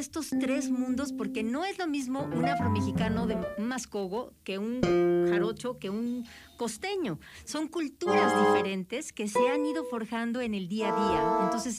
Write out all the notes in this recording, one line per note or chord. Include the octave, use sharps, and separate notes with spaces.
C4
D3
E3
F5
G2
C3
F#1
B1
A3
D5
F3
G#2 G3 G#4 C6
B4
A#3 E4 A4